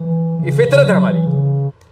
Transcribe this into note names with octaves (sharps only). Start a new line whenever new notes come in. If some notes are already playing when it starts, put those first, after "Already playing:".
Already playing: E3
E3
C#3
C#3
F#3
E3
C#3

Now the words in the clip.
یہ فطرت ہے ہماری۔